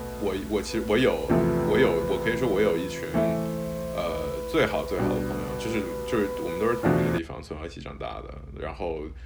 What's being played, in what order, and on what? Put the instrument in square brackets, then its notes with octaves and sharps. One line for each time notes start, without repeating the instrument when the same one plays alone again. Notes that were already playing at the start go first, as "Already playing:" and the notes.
Already playing: [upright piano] B2 A3 [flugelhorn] B4
[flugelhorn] B4
B4
[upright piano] E2 C3 F3 A3
[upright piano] E3 A3 E4 [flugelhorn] C5
[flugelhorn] B4
[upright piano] B2 G3 D4
[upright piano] E2 B2 A3 D4 F4 [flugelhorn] C5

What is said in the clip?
我我其实我有我有我可以说我有一群呃最好最好的朋友，就是就是我们都是同一个地方从小一起长大的，然后